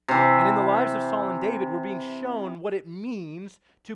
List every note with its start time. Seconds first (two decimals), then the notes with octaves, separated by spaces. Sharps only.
0.08 C3 E3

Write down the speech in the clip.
And in the lives of Saul and David, we're being shown what it means to